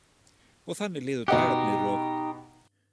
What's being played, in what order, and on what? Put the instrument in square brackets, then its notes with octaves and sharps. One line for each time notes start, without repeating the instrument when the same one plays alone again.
[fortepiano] B2 D#5 F#5 [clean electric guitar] D#4 G4